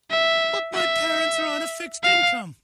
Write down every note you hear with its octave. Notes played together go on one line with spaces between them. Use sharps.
E5
E5
F5